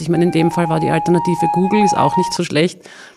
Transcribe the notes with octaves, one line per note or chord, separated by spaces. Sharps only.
G5
G5
G#5
A#5
G#5
A#5
G#5
G#5
A#5
G#5
A#5
A#5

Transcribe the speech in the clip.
Ich meine, in dem Fall war die Alternative Google, ist auch nicht so schlecht.